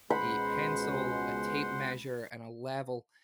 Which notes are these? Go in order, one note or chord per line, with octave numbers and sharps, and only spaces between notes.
C#2 B2 G#3 C5 F#5 B5 C6